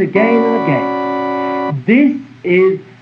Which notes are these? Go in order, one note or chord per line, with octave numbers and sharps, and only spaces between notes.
C#4 F#4 D5 B5